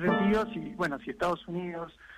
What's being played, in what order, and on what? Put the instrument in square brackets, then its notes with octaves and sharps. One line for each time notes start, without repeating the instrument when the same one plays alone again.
[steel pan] G#3 A#3 A4 D5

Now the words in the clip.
sentido, si bueno, si Estados Unidos